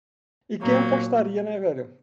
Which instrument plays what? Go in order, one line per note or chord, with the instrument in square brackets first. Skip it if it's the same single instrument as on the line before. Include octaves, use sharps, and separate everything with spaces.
[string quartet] A#2 F#3 A#3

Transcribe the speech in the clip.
E quem apostaria, né, velho?